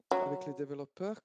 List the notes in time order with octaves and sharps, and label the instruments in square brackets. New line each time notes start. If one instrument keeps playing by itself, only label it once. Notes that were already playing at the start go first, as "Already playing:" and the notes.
[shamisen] F#3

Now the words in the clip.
avec les développeurs